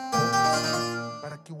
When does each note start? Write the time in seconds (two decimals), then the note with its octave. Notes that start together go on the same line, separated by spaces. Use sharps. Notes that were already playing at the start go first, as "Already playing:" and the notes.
Already playing: C4
0.13 A#2 G4
0.33 G4
0.44 D#4
0.53 D4 F4
0.64 D#4
0.73 F4